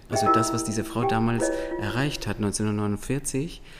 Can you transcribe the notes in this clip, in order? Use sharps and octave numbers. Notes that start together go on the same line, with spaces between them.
G4 G#4 D#5 E5 G5
E4 F4 G4 A#4 D#5 E6
E4
G4 G5 G#5
E4 F4 G#4 B4 C#5 D#5
F4